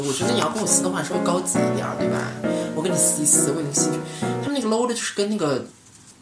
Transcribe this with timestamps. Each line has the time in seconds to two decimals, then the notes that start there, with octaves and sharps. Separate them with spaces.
0.21 A#2 F#3 A3 D4
0.66 F3 G#3 C#4
1.10 F3 G#3 C#4
1.54 B2 F#3 A3 D4
1.99 B2 F#3 A3 D4
2.44 F3 A#3 D#4
2.89 F3 A#3 D#4
3.33 D#3 F#3 B3 E4
3.77 D#3 F#3 B3 E4
4.22 B2 F#3 A#3